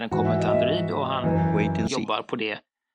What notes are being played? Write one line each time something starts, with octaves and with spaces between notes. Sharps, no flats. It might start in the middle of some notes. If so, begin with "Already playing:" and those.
G#2 E3 F#4
E5
D#5
E5
F#2 E3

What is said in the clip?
den kommer till Android och han see. jobbar på det.